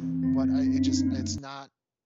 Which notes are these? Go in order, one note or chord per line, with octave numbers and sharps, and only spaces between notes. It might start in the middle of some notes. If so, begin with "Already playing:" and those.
Already playing: F2 C3 E3 C4
F#2 D3 C4
B3
C4
F#2 D3 C#4
D4
D#4
A#3
F#2 D3 A3